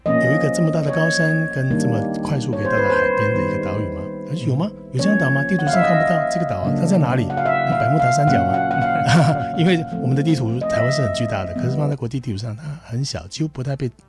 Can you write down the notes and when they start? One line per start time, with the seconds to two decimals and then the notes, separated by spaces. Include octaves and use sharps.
0.06 F3 A#3 C#4 D#5
0.88 C#5
1.70 D#3 G3 A#3 D4
2.53 C#5
2.65 C5
2.77 B4
2.90 C5
3.35 D#3 G3 B3
4.99 F3 A#3 C#4 C#5
5.59 F#5
5.67 F5
5.73 E5
5.81 D#5
6.63 C#3 F#3 A#3 D4
7.30 F#5
7.37 F5
7.46 E5
7.72 F5
7.99 F5
8.27 A#2 F#3 A#3 C#4 F#5
8.54 F#5
8.71 F#5
8.82 F5
9.92 F3 A3 C4
10.61 D#5
10.73 E5
11.56 E3 G3 B3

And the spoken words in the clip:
有一个这么大的高山跟这么快速可以到达海边的一个岛屿吗？他说有吗？有这样岛吗？地图上看不到这个岛啊，它在哪里？那百慕达三角吗？因为我们的地图台湾是很巨大的，可是放在国际地图上它很小，几乎不太被